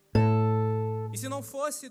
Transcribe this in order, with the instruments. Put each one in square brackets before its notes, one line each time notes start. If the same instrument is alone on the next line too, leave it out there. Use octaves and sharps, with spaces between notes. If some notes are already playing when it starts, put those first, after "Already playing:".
[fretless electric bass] A2 [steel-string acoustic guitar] A4